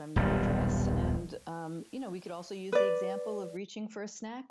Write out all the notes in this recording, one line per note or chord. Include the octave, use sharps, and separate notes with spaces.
D#1 B1 G3
B4 D5